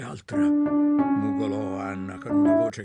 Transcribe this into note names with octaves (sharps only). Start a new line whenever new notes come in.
D4
D4
C#4
D4
E4